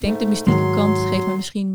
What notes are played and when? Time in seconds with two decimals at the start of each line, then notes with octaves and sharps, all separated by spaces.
0.06 G#2 A3
0.47 G#2 D#3 F#3 G#3 C6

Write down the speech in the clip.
denk de mystieke kant geeft mij misschien